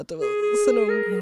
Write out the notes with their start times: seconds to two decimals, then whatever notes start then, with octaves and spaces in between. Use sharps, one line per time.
0.20 G#4
0.42 G#4
0.65 G#4
0.89 A#4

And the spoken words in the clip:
Og du ved, sådan nogle ja.